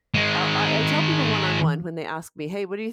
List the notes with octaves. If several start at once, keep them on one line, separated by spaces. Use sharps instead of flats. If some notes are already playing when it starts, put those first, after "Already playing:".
D#3 G#3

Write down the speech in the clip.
I, I tell people one on one when they ask me, "Hey, what do you